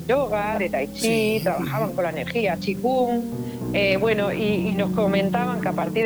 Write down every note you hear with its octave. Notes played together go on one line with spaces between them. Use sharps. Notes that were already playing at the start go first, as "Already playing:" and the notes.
Already playing: E2 C3 F3
F1
G#3
C#4
F3
C3
C#3
F3
F2
G1
G3
A#3
B2
B1
C#3
F#3
F#2
G#1
F#3
A3
D#3